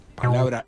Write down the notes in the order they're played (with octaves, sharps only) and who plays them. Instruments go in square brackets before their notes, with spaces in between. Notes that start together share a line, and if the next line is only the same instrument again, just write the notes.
[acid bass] B2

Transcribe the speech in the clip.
palabra